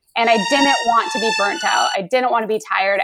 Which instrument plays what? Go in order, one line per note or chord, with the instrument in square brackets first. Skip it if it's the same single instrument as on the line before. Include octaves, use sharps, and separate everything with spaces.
[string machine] A#5
A5
F#6